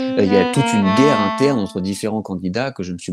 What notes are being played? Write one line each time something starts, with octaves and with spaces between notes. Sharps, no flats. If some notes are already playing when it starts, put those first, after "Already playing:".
Already playing: C4
B3
A#3
A3